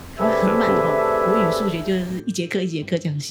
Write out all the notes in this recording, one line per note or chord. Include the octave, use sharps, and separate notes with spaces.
C3 A3 D4 G#4 B4 E5